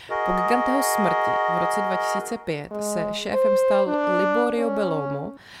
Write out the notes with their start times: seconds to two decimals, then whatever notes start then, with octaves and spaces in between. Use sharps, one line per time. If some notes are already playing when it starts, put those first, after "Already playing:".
0.10 F#4 G#4 A#4 D#5
2.71 G#3
3.33 C5
3.87 D4
4.58 C#4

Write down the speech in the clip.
Po giganteho smrti v roce 2005 se šéfem stal Liborio Belomo